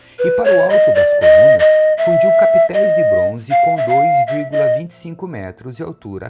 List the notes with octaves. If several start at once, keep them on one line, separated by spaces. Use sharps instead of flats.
B4
C#5
D#5
D5
D#5
D#5
E5
D#5
F5
E5
F5
E5
D#5